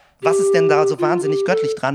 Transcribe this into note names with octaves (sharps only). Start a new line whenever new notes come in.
G4
F4
G4
A4